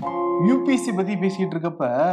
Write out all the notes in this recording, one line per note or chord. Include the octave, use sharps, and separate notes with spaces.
C#3 F3 C6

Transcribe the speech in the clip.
யூபிஎஸ்சி பத்தி பேசிட்டு இருக்கப்ப